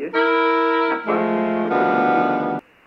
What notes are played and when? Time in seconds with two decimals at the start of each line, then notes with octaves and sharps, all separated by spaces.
0.14 E4 A#4
1.06 F3 G#3 A3
1.69 D2 D#3 F3 G3 B3